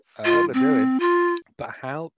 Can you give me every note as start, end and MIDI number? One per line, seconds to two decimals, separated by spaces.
0.25 0.45 65
0.54 1.00 60
1.00 1.34 65